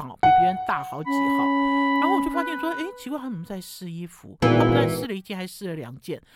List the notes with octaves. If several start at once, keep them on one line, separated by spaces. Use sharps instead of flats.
F#5
C#4 B5
B4
G#1 A#2 E3 B3